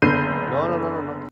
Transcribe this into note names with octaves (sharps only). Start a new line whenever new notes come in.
F#1 D3 B3 G6 C7 D#7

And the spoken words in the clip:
eh, No, no, no, no, no.